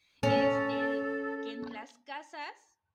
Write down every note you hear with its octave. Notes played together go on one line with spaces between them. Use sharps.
C#4 A4